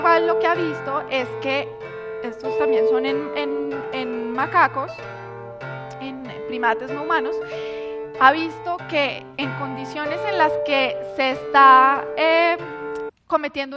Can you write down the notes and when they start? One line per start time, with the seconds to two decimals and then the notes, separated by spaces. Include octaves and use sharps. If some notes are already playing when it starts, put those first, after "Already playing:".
Already playing: A2 F3 A3 E5
0.54 C3 F3 A3
1.18 A#2 A3
1.80 A2 F3 A3
2.44 A2 F3 A3 E5
2.77 D5
3.07 D3 G3 D5
3.40 F5
3.71 A2 E3 G3
3.92 C5
4.13 A#4
4.35 A#2 A3
4.88 E5
4.98 A#2 G3 D5
5.61 C3 F3 A3
6.25 D3 A3
6.88 D3 F3 A3 E5
7.41 F5
7.51 D3 A3 E5
8.15 A#2 A3
8.79 C3 G3
9.41 C3 F3 A3
10.04 A#2 F3 A3 D5
10.68 C3 G3
11.31 D3 A3 D5
11.95 A2 G3
12.58 D3 F3 A3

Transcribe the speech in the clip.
Waal lo que ha visto es que, estos también son en, macacos, en primates no humanos, ha visto que en condiciones en las que se está eh, cometiendo